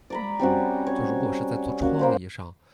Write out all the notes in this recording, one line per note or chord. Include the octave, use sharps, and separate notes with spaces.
D5 A#5 B5
G3 C4 C#4 F#4
C#5
A#3 C#4 F#4
A#3 C5 B5